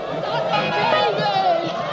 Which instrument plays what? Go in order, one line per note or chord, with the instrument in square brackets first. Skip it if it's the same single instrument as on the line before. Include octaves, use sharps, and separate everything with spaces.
[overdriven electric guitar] D#3 G#3 [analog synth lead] G#5
[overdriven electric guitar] F#4 B4
[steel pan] D#5